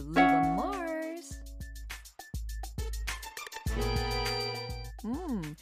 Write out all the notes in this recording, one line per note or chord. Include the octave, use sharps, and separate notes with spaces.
C#4 C#5 E5 F#5
A#2 B3 G#4 A#4 G5 B5 D7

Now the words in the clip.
live on Mars? 음,